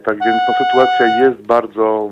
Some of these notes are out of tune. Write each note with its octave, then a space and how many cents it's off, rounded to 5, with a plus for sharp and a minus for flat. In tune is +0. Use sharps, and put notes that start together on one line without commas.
F#5 -15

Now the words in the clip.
tak więc no, sytuacja jest bardzo,